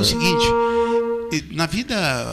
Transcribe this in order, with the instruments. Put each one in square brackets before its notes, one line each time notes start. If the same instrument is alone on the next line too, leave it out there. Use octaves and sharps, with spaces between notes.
[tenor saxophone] A#3